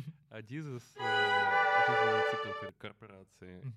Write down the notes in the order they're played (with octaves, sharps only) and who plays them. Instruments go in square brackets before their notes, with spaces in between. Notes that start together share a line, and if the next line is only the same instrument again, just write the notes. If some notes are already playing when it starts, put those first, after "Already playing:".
[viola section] G#4 B5 [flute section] B4 G5
[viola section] A4 D5